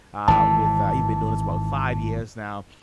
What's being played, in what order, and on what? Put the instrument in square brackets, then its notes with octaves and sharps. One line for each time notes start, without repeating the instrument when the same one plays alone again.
[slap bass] G#1 E3 [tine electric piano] A5